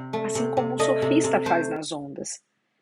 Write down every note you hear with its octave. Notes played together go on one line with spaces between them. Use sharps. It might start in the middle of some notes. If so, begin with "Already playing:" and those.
Already playing: C3
A3
C3
C3
A3 D#5
C3
C3
A3 C5